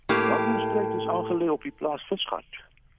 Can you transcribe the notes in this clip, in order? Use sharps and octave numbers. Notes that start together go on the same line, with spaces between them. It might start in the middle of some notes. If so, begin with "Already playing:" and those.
A2 A#3 G4